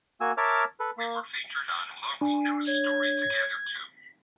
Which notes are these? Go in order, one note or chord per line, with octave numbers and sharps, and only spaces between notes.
A#3 F#4 G#5 E6
A#4 C#5 E5 A5 D6 F6
A4 B4
A#3
D4 G#5
C#5 G#6